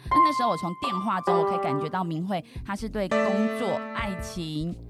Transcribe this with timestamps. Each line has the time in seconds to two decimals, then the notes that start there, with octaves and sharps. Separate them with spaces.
0.11 C6
0.84 D6
1.27 G3
3.11 A3 D5 E5 E6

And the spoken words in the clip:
那那时候我从电话中我可以感觉到明慧，他是对工作、爱情